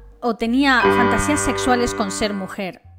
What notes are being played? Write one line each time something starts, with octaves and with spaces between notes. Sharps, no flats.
G2 G4 B5 G6 D#7